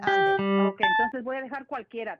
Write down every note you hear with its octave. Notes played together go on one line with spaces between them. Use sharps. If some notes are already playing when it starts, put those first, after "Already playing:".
G4
G3
A5